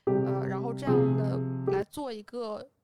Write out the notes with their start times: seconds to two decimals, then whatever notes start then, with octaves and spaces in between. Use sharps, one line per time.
0.07 C3 G3 G4
0.87 C3 F3 G#4
1.67 G4